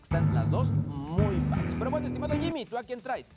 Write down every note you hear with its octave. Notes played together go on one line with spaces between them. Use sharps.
D1 G#1 D#2
D2 G2 B3
E2 G2 B2 E3
F#1 G2 D4